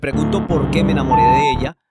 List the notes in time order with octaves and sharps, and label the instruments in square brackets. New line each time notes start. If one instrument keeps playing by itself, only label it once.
[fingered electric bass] D2 A2
C2 F#2 D3
[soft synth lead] G3
A5
[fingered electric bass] D1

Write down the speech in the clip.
pregunto por qué me enamoré de ella,